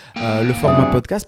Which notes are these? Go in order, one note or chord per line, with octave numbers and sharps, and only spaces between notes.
A#3 G5
F2 C3 F#3 D4 G#4 E5 D#6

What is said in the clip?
euh, le format podcast?